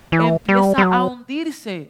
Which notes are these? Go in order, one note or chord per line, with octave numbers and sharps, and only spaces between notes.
E3
G3
G3
F#3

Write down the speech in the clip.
empieza a hundirse.